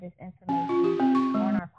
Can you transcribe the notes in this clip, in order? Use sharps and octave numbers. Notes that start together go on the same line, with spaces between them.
C#4
F4
G4
C4
C#6
G#3